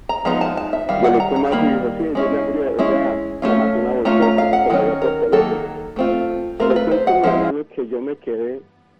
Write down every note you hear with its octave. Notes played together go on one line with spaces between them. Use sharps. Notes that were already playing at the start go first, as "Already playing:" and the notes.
A#5
F3 G#3 B3 D#4 A#5
A5
A5
E5
D#3 G3 F5
F#5
A#5
A#5
D#3 G3 A#3 B5
G#3 C#4 E4
G#3 C#4 E4
A3 C#4 F4
A3 C#4 F4 A#5
A#5
F5
F#5
D#3 F#3 C#4
A#4
D#3 F#3 A#3 A4
A3 C4 F4
A3 C4 F4 A#4
B4
C5
F#5
F3 G#3 C4 E4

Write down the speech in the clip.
Yo le dije, ¿cómo así? Dijo, sí, ella ya murió, ella la mató una volqueta por la vía Puerto López. Le cuento a mi hermano que yo me quedé,